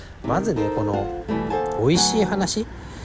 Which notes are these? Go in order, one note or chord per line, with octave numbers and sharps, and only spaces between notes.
C3 D#3
D#4 A4 A#4 C5
F4 C5 F#5
B2 E3 G3 A3
D#2 A4 C5 F#5 G#5 A5
D2 F#3 B3 F#5 G#5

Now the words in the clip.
まずねこの美味しい話。